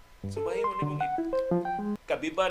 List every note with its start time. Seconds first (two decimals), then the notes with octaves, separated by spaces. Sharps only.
0.24 G2
0.37 A4
0.50 A#4
0.64 C6
0.82 D3
1.01 F#5
1.18 E4
1.33 C5
1.51 F3
1.65 G5
1.79 G#3